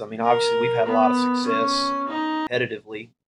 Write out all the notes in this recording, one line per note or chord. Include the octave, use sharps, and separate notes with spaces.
A#4
B3
C#4
D#4